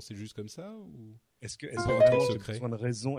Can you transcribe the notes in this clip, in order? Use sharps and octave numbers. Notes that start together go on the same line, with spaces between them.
F4
C5
D#5
B4